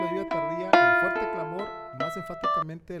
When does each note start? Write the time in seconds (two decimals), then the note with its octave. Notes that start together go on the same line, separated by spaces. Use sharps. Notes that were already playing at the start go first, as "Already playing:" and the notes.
Already playing: E4
0.31 E4
0.73 E4 F4
1.15 A4
1.59 E5
2.00 E5
2.44 D5